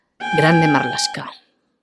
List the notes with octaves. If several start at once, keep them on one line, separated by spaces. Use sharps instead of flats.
G5 G#5